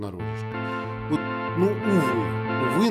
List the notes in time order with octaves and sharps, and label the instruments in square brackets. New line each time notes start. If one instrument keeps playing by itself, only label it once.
[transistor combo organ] A2
A3 C4 F4
A2
A3 C4 F4
A2
A3 C4 F4
A2
A3 C4 F4